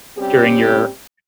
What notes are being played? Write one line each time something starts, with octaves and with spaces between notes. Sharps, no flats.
G3 C4 C#4 G4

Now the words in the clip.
during your